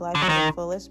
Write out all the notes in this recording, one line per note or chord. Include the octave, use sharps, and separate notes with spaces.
D3
F#3
D#3